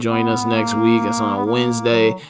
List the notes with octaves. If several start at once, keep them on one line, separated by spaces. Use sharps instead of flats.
B3
A#3
B3
A#3
F#3